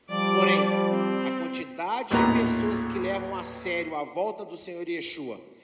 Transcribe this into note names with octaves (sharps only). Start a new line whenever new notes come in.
F3 G3 D5 D6
C4
A1 D#2 A#2 B3 B4 A#5